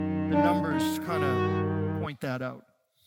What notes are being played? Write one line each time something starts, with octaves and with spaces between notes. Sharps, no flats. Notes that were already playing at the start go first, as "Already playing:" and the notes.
Already playing: F#2 D#3
D4
D#4
G2 D#3 F#4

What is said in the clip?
the numbers kind of point that out.